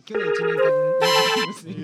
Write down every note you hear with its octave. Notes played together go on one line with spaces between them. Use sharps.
G#4 A#4
C5
A4 G5 A5 B5 C6